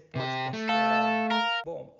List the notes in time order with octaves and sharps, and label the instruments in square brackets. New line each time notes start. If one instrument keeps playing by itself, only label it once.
[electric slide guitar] C3 G4
A3
[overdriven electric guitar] A4 [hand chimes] F5
[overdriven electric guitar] A#4